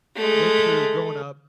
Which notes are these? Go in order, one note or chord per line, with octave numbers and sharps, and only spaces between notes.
G#3 A3